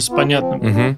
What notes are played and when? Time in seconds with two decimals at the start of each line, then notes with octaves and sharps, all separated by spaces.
0.09 B3 F4
0.24 D3
0.40 F3 C4
0.56 B2
0.72 G3 D4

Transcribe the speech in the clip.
с понятным. Мгм.